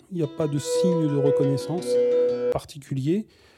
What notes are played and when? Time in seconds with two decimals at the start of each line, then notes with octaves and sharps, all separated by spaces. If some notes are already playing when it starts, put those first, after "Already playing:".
0.23 E4
0.41 E4
0.57 B4
0.75 E4
0.92 E4
1.09 B4
1.26 F#3
1.43 F#3
1.60 C#4
1.78 B2
1.94 B2
2.11 E4
2.29 B2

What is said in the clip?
Il n'y a pas de signe de reconnaissance particulier.